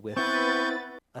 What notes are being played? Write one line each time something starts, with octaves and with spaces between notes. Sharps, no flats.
B3 C4 E4 B4 F#5 C#6 G6 A6